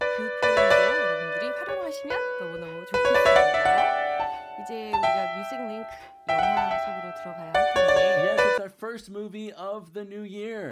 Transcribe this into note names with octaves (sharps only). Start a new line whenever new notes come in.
B4 D5
B4 D5
C#5 E5
B4 D5
C#5
B4
B4
C#5
B4 D5
C#5 E5
D5 F#5
E5
F#5
E5 G5
F#5 A5
A5
E5 G5
E5 G5
F#5
E5 G5
F#5 A5
E5 G5
D5 F#5
C#5
D5
C#5
B4 D5